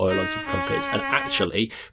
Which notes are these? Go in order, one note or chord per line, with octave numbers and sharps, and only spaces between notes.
D#4
C#4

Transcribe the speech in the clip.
oil on some crumpets, and actually,